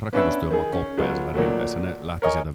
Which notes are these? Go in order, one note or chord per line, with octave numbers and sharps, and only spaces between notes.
B3 C#4 D4 B4 E5
D#3 G#4
C#4
F#3 G#3 B3 F4
A#2 D#3 F#3 A3
A#4 C#5 D#5 G#5